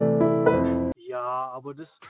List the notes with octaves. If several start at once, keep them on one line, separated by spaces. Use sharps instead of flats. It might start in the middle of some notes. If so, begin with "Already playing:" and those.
Already playing: C3 E3 A3 A4 D5
E4
B4
F2 C5